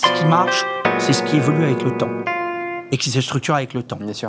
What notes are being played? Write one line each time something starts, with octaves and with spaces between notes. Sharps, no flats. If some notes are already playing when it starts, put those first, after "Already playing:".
B2 F3 D5 B5 C6
G4 C5
A#2 F#3 G#3 B3 D#4
F4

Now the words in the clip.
Ce qui marche, c'est ce qui évolue avec le temps et qui se structure avec le temps.